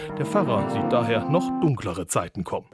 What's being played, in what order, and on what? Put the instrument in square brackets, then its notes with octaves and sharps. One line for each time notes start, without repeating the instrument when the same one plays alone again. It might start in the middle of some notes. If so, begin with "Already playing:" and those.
Already playing: [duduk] D#3
[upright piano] G2
A2
A#2
[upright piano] C3 [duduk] G3
[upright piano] D3
[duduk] A#3
[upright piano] D#3
F3
[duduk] C4